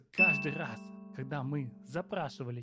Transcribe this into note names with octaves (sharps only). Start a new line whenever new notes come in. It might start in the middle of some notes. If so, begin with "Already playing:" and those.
G3 A3 E7